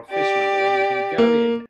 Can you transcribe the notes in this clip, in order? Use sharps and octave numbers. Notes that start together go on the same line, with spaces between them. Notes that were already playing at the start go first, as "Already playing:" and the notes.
G4 D5
A#3